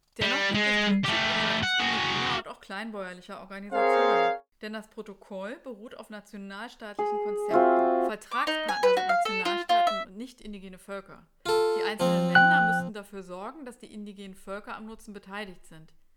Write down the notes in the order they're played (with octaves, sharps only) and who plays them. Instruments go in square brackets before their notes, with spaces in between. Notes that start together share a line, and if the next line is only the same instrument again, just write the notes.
[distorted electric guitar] G3
G#3
A3 G4
F#5
F#4 G#4
[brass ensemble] C4 G#4 A#4 C5 C#5 F5
[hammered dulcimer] G#4
C4 F4 F#4 E5
[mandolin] D6
D#4
G#5
B4
F#4
F5
A4
F4
F4
E5
[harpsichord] F4 A4
F3 C4
[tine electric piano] G5 F#6